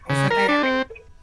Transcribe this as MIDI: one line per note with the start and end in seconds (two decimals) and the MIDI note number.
0.10 0.28 49
0.30 0.47 70
0.49 0.62 62
0.63 0.82 60